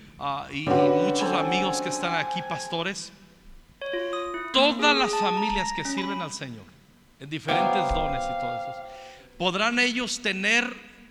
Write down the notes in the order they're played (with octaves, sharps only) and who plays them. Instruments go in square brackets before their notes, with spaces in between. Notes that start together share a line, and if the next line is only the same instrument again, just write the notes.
[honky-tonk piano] D3 F#4 [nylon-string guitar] C#4 [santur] G4 [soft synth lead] B4
[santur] C4 A4 C5 [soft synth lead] G#5
[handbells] C#5
F4
D#6
E4
A#3
G#4
G#4
A5
A#5
A#6
C#4
B5
[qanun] F#3 B3 E4 [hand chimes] C5 G5 D6 [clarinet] F5